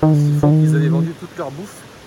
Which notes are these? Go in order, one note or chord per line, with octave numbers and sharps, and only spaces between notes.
D#3
D3
D3
D#3
E3